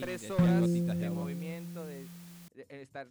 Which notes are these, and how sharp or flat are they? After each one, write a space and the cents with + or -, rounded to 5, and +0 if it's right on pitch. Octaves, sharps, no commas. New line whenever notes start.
F3 -20